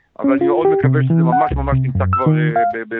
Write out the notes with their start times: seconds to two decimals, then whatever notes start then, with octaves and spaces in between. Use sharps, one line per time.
0.24 C#4
0.41 F4
0.65 G4
0.84 C3
1.10 E3
1.32 F#5
1.51 C2
1.73 C3
1.95 F#2
2.13 E6
2.26 D#3
2.56 F5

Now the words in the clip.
אבל אני מאוד מקווה שזה ממש ממש נמצא כבר אה, ב-